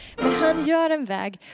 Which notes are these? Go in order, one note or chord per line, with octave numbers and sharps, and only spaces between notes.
D3 F3 C4 A#4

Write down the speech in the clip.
Men han gör en väg.